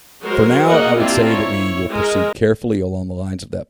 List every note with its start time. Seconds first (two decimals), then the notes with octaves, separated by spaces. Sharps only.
0.23 F#3 G#3 F#4 A#4 C5
0.68 A#3 F#4 G#4 A#4 D#5 F#5
0.99 A#3 C4 D4 E4 F4 G4
1.30 E4 C#5
1.91 G#3 A#4